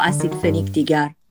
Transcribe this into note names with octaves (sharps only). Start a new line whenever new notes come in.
D3
D#3
F#3
G2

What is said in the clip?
اسید فنیک دیگر